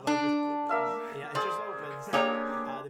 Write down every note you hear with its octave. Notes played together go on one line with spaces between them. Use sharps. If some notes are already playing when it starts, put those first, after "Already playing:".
D4 A5
A#3 E5 F5
G#4 C5 D5
A#3 D4 G4 G#4 C#5 A#5